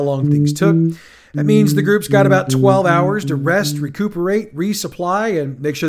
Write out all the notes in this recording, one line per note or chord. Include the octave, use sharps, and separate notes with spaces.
D3
E3
D3
C#3
C3
D3
C#3
D3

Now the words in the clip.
long things took. That means the group's got about 12 hours to rest, recuperate, resupply, and make sure